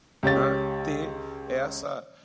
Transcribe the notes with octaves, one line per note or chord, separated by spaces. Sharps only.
C#2 G4 C#5 A6